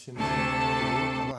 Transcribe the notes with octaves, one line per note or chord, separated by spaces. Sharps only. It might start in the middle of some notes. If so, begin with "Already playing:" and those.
D2 C3 A3 A4 A5